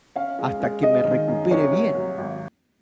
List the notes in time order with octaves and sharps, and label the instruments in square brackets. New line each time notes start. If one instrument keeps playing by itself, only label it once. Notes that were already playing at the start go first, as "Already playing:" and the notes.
[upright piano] C#4 [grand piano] F5
[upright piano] G#3
G#3
[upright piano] G#3 [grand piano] D#5
[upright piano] D#3
F#2
[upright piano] C2 [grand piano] C#5
[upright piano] F#3
F#3
G#1